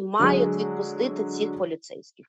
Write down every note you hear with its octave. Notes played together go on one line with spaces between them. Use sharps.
D3 F#3 G#3